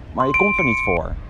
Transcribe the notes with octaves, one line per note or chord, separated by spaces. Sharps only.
C6
D7
C#7